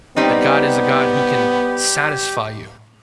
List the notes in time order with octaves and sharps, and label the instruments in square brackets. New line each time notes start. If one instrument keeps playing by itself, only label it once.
[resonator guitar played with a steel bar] G3 C4 D#4 [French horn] B3 [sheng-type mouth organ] G4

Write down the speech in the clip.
that God is a God who can satisfy you.